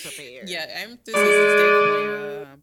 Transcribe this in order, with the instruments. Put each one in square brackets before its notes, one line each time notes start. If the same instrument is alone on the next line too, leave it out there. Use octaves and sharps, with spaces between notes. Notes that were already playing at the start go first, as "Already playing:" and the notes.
[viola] G#3 [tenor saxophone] D5